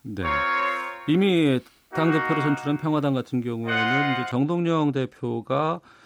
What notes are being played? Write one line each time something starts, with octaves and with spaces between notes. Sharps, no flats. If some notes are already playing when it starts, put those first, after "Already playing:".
C4 F4 A#4 C#5
A#3 D#4 F#4
F4 C5 D#5 F#5